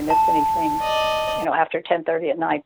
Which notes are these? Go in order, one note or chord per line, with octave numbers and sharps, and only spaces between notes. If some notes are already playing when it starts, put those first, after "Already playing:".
A5
D5 D#5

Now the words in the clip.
missed anything, you know, after 10:30 at night.